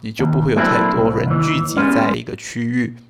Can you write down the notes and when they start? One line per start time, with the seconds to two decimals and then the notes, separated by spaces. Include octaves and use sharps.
0.19 D#2
0.56 F#3 A3 A#3 C4 D4 E4
0.94 C2
1.27 D#2 E3
1.77 G3 G#3 B3 C#4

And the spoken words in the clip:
你就不会有太多人聚集在一个区域。